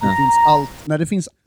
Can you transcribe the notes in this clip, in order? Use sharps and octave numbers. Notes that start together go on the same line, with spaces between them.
A#5